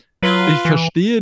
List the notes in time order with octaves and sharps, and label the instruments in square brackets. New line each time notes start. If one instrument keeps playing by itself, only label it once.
[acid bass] F#3 [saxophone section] F4 B4
[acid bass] E3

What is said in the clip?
Ich verstehe